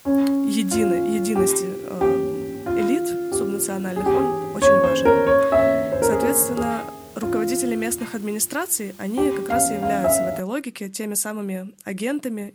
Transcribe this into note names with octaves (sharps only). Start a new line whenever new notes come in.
C#4
F4
G4
G4
F4
G4
G#4
G4
G#4
C#5
C5
A#4
C#5
E5
C#5
C5
A#4
G#4
A#4
G#4
F4
G4
F5
F5
E5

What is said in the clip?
единой, единости э, элит субнациональных, он очень важен. Соответственно, руководители местных администраций, они как раз и являются в этой логике теми самыми агентами